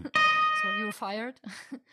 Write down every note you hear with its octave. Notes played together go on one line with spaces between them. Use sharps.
D#5